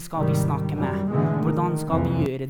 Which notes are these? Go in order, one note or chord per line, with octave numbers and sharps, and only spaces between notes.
C2 G#2 D#3 G3
F#2 G3
G#2 B2 D3 E3 G#3 A3
D#3
F#1 C2 F2 C3 E3